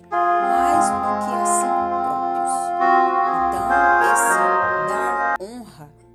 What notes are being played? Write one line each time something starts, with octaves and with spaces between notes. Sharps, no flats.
F4 G#4
C4
G#3
G#3
F4
C4
C4
F4
F4
C4 F#4
C4
G#4
F4
C#4 G#4 C5
A#3 A#4 C#5
C#5
F#3 C5 D#5
F#3
C#4
A#3